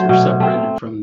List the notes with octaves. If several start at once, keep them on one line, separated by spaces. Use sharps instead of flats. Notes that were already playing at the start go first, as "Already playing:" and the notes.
Already playing: F#3 A3 C5
B2
A3 C4